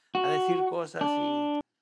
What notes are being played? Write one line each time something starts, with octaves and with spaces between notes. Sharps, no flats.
F#4
D4